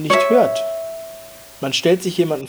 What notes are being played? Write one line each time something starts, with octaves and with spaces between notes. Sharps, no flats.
C#5 E5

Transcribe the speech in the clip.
nicht hört, man stellt sich jemanden